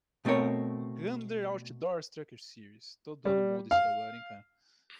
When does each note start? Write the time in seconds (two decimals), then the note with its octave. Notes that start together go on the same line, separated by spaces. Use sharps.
0.25 B2 A3 C4 A#4 C#5
3.25 G3
3.71 F5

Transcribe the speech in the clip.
a Gander Outdoors Trucker Series. Todo ano muda isso agora, hein, cara?